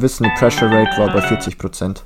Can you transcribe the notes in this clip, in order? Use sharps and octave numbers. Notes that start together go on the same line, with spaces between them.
B3 A5
D3
G3 G5
G3 A5
G5
F#3
F#3
E5
C#3 F#5